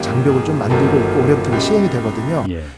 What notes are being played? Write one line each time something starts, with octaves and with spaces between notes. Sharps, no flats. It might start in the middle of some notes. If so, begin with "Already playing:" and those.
Already playing: G1 F#2 D#3 F#3 A#3 G4
G#4
G1 F#2 D#3 F#3 A#3 A4
C2 B2 G#3 C#4 G4